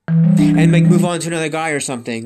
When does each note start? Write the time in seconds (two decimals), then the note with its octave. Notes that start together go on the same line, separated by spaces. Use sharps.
0.08 E3
0.24 G3
0.39 D4
0.55 E3
0.69 E3
0.85 G3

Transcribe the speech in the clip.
and like move on to another guy or something.